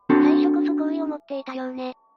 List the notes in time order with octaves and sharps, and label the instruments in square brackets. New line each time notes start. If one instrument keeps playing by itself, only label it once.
[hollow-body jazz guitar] C4 D4 F#4 A4